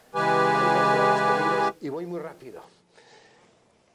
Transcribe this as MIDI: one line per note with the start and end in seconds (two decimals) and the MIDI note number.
0.15 1.68 49
0.15 1.68 52
0.15 1.68 56
0.15 1.68 67
0.15 1.68 71
0.15 1.68 80